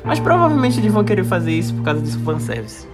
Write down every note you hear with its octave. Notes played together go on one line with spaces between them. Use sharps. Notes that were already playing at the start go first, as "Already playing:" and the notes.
A#2 A4 G5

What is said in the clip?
Mas provavelmente eles vão querer fazer isso por causa desse fanservice.